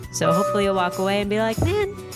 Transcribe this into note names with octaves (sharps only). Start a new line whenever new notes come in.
D5 D#6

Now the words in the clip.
So hopefully you'll walk away and be like, man,